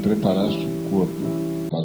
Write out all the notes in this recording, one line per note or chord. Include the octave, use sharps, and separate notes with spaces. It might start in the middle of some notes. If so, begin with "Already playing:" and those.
Already playing: E3 G3 C#4 E4
E3 G3 C#4 E4
E3 G3 C#4 E4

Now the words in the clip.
preparaste um corpo para